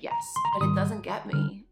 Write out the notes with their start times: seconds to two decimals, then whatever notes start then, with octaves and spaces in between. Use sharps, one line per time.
0.11 A#5
0.36 C6
0.45 A#5
0.53 C6
0.60 G#2 D#3 G3 D#6
1.33 D3 G3 F6